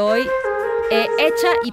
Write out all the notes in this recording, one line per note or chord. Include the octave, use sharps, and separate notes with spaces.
C5
C5
G#4
A#4
A#4
G#4
A#4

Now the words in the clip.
hoy, eh, hecha y